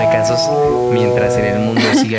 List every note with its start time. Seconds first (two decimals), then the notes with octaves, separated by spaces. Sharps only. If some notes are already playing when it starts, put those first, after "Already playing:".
Already playing: E3
0.45 D3
0.66 B2
1.69 B2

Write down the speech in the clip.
hay casos, mientras en el mundo sigue